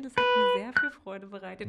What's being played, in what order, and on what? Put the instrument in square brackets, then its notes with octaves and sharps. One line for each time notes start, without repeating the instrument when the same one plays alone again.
[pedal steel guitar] B4
F#6